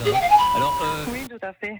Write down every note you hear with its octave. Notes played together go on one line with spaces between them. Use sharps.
G#4
G5
F5
G#5
B5